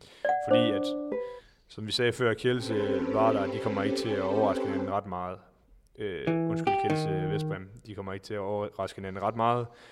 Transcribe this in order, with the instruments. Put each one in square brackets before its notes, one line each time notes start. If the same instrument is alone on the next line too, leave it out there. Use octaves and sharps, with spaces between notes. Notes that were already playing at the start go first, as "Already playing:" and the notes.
[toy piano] D5 F#5
[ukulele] D4 [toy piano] C5
[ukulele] B4
[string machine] C4 C#4 G4 A4 B4 C5
[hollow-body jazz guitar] E3
G4
D#3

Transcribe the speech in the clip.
fordi at, som vi sagde før, Kjelse var der, de kommer ikke til at overraske hinanden ret meget. Øh, undskyld, Kjelse Vestbrem, de kommer ikke til at overraske hinanden ret meget.